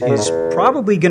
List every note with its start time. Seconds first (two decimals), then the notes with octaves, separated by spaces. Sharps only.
0.01 B2
0.09 C#3
0.17 G#2
0.25 E2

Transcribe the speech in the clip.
is probably going